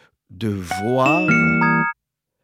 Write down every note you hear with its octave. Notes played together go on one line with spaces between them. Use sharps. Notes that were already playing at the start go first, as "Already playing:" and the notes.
F#5
D#4 E7
E3 G3 A#3 F6 C#7
A#5 D#6 G#6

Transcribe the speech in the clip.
de voir